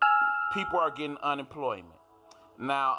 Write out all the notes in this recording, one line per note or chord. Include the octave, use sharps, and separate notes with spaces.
G#5 E6 F6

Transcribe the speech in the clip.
people are getting unemployment. Now,